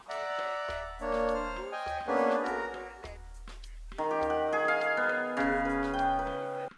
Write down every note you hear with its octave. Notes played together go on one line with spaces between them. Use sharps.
D5 E5 F#5 A#5
A#3 D4 C#5
C5 F6
D#5 G5 G#5
A#3 B3 C#4 D4 G#4 B4
F#4 A#4 A#5
D#3
G4
F#5
G#4
F5
B3
C#3
B4
G5
B4